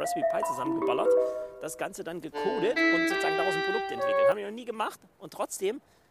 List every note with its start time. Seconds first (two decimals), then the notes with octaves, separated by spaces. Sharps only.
0.04 F5
0.22 E5
0.43 B5
0.65 E4
0.82 G4
1.05 B4
1.17 D#5
2.33 D3
2.76 E4
3.10 G4
3.99 C#5